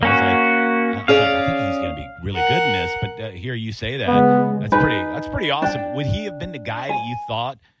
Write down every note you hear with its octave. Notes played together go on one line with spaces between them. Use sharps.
A#3 C#4 F#4
C#4 G#4 D5 F5
A#4 F#5
C#3 G#3 B3
D#4 G#4 B4
D4 G5
G#5